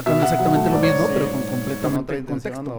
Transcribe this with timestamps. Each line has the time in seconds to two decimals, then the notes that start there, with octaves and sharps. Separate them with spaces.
0.06 B2 E5
0.22 B2 F#5
0.39 F#3 F#5
0.55 A3
0.73 G#2 D5
0.83 C#5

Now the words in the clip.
atacando exactamente lo mismo, Sí, pero con con completamente intención, contexto.